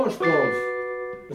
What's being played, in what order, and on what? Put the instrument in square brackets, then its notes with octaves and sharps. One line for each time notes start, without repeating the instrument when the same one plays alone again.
[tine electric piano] F#4 B4 D6 A6 C7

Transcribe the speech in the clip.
aos pobres. A